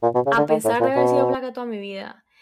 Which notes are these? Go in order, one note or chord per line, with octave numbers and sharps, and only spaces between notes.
A#2
B2
C#3
D3
D#3
A2
A#2
B2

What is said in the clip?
A pesar de haber sido flaca toda mi vida,